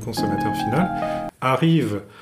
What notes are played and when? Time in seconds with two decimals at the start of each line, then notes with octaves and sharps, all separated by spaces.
0.17 C#3 F3 A3 C4 D#4 G#5
0.38 G#5
0.60 G5
0.81 F5
1.02 D#5